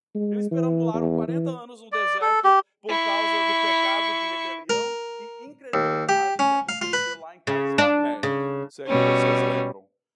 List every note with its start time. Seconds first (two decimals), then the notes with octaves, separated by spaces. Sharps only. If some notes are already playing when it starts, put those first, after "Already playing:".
0.15 G#3
0.51 E3
0.94 E2
1.28 E3
1.92 D5
2.21 A4
2.44 G4
2.88 E4 C#6
4.70 A#4
5.74 D#2
6.09 G4
6.39 C#4
6.69 F5
6.82 F4
6.93 B4
7.47 C#3
7.78 D4
8.23 C#3
8.87 B2 G3 C#4